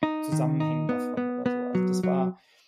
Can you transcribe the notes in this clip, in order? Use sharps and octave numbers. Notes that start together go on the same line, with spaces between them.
D#4
D#3
D#4
B3
B3
B3
F#3
F#3